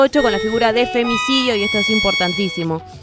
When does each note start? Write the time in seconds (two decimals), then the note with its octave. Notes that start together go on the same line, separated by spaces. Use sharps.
0.15 A4 A#6
0.74 F#4
1.05 B5 D#6
1.53 C#6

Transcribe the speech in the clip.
8 con la figura de femicidio y esto es importantísimo.